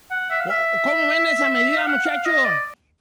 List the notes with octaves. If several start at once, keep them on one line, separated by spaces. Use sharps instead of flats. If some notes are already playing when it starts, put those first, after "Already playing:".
F#5
E5
F5
E5
F5
F#5
F5
D#5
D5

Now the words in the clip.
O- ¿Cómo ven esa medida, muchachos?